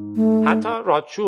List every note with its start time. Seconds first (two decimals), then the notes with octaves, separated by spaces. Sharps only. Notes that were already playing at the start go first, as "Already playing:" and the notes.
Already playing: G#2
0.15 A3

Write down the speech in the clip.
حتی راد